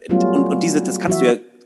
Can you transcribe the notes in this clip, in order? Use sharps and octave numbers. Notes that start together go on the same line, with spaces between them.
F#3 G3 A3 B3 C#4 F4
E3 F#4 E5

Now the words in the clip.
Und, und diese, das kannst du ja